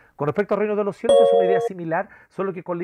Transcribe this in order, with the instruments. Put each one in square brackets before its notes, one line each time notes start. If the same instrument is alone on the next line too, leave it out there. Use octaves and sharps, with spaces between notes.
[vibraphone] A#4 F5 [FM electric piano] C#5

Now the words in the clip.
Con respecto al reino de los cielos es una idea similar, solo que con la